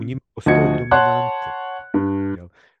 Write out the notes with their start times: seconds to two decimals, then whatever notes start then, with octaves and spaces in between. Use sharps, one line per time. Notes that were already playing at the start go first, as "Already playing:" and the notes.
0.46 D2 F3 F#4 D#5 G#6 C#7
0.91 C#5 F#5 A5 C6 F#6
1.94 G2